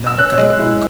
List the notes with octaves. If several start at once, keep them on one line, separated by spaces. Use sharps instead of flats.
E6
C#4 F#6
G#3
E4